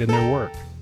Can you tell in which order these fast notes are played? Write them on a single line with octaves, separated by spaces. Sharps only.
A4 A#5 G5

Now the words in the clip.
in their work.